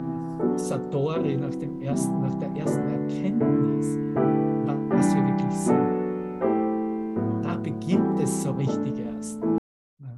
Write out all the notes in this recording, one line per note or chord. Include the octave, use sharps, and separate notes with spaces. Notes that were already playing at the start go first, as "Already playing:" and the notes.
Already playing: C3 E3 B3
F#3 B3 D4 F#4 A4
F#3 C4 E4 B4
C3 E3 G3
D3 A3 D4 F#4 B4
D3 A3 E4
D3 A3 E4 G4 B4
E3 G3 D4 G4
F#3 B3 D4 F#4 A4
A3 E4 G4 C5
A2 F#3 B3 F#4
E3 G3 C4 F#4 A4
A3 D4 A4
E3 A3 E4